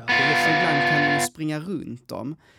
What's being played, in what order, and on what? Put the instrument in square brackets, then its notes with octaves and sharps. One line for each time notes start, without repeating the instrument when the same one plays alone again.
[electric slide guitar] B3 F4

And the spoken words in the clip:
Ja, det är Så så. ibland kan du ju springa runt dem.